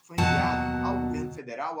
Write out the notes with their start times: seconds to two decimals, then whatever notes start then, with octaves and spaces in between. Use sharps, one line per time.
0.18 D#2 B2 F#3 F#4 F#5 A5